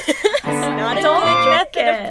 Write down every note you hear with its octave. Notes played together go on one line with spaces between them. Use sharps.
D3 B3
G4
A#2 F4 C5 D6